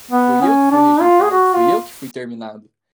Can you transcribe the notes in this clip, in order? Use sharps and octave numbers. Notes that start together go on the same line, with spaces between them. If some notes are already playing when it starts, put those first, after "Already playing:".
B3
C#4
D4
F4
G#4
F#4
F4